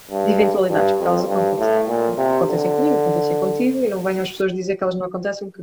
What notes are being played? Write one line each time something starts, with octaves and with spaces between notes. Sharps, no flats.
G2
G2
F2
G2
A2
A#2
C3
D3